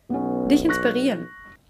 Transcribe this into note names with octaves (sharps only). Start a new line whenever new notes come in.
B1 B3 C#4
C#6 F#6 A#6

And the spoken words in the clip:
dich inspirieren.